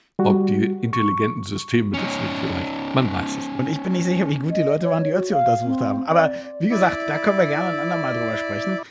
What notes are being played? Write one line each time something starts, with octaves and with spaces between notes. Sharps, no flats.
G3 F#4
C#6
C#4 D#4
D#5
C#5
F#4
F5
C4
D5
E4 D5